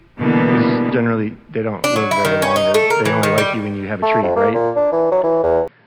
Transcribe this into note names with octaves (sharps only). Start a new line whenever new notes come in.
B2 D3 E3 G3 A#3 B3
D4
F#3
E4
D#3
C#4
D#4
A3
A#4
E3
D#3
G3
A3
F2
A#3
A#2
D4
E3
F#3
E3
E2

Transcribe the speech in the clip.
Because generally they don't live very long or they only like you when you have a treat, right?